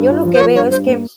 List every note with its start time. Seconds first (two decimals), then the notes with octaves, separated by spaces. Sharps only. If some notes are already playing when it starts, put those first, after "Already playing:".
Already playing: G2
0.10 F4
0.25 F3
0.33 C5
0.40 F4 C#5
0.55 G2 C#5
0.71 G2 C5
0.86 A#3